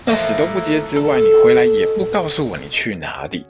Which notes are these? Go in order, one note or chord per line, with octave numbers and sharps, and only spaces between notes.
E3 F3 A3 A#3
A4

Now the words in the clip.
那死都不接之外，你回来也不告诉我你去哪里。